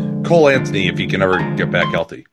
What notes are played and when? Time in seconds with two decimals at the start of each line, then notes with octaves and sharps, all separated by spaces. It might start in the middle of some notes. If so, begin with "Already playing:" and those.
Already playing: D3 F3 G#3
0.54 D#2 D3 F3 G#3 D4
1.33 G#5
1.39 D#2 D3 F3 G#3 D4 A#5
1.83 C6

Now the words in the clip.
Cole Anthony, if he can ever get back healthy.